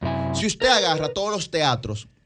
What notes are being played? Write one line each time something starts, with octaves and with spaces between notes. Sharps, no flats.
F#2 C3 E4 G#5
A#4 B4